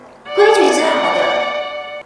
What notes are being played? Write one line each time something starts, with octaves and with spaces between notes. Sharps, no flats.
D5 F#5